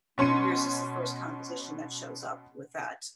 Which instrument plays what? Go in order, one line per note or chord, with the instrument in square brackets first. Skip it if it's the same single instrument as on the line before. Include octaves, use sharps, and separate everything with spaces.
[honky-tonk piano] B2 C#4 C6 C#7 D#7